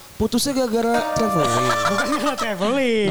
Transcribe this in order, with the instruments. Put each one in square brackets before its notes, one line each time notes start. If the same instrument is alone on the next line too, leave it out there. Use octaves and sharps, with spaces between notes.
[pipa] D#4 F5 [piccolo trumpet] D5